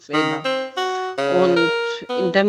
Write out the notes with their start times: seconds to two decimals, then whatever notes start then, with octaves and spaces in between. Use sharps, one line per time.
0.13 D#3
0.45 C4
0.77 F#4
1.18 C#3
1.56 A#4
2.09 B3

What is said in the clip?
Fehler. Und in dem